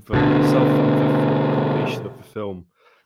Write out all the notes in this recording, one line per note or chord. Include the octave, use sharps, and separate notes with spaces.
B2 D3